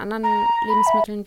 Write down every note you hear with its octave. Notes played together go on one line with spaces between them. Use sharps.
A#5
B5
E5